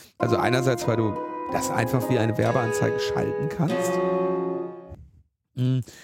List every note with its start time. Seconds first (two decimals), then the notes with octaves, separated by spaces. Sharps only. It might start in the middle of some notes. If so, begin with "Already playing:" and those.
0.20 D#4 F4
0.81 D#4 B4
1.16 B4
1.49 C4
1.80 G#4
2.02 D#4
2.42 G#3 B3
3.68 C#3 F3 F#3 D#5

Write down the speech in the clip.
Also einerseits, weil du das einfach wie eine Werbeanzeige schalten kannst. Mhm.